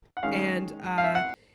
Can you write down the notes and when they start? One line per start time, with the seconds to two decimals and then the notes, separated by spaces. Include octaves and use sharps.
0.17 F#5
0.23 D#3 G#3 C#4 F5
0.98 F5
1.04 E5
1.15 F#5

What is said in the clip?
And uh,